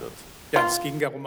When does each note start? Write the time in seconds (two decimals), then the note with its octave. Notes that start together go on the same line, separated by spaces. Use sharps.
0.56 F4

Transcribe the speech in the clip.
wird. Ja, es ging darum,